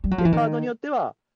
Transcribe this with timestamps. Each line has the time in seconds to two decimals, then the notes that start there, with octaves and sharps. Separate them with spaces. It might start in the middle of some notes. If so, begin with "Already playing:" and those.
0.04 G3
0.11 F#3
0.18 F3
0.25 E3
0.32 D#3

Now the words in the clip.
で、カードによっては、